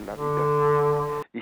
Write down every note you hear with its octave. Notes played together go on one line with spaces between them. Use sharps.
D3